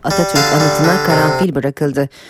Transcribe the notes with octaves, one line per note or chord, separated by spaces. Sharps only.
G3
D3 F5 A5
G3
D3
C3